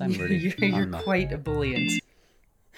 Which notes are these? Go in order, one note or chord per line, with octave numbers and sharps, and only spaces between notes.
D#3
B2 D4
A4
G#1 C#3
C#2 A#2
F3 A3 D4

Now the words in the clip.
I'm really you're you're quite ebullient.